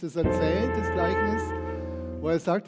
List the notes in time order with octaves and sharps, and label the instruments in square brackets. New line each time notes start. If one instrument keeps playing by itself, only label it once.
[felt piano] B1 C5 [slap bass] E2 [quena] A4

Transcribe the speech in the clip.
das erzählt, das Gleichnis wo er sagt